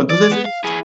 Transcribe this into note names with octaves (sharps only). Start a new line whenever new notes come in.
D5
B3
F5
E4 G#4